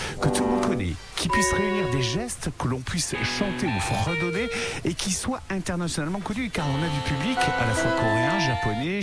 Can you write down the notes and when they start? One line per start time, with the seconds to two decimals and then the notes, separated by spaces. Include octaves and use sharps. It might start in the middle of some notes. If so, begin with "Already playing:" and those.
0.18 G2 B2
1.29 F#4 C#5 B5 A#6
3.15 B2 G#4
3.66 G5 A5
4.08 A#4
6.59 C4 A4
7.37 B4 F#5
7.77 E4
7.99 A5
8.23 F5 A#5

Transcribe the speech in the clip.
que tout le monde connaît, qui puissent réunir des gestes que l'on puisse chanter ou fredonner et qui soient internationalement connus, car on a du public à la fois coréen, japonais,